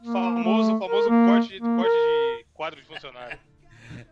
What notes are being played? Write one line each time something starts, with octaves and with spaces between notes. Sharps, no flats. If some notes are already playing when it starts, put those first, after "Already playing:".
A#3
A3
A#4
A#3
A#3
A#4